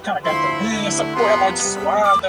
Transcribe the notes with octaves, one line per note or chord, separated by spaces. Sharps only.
D3 F3 A3 E4 C6
D3 A3 E4
C3 F3 B3 C6
C3 G3 B3
D6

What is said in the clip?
cagar também. Essa porra é amaldiçoada,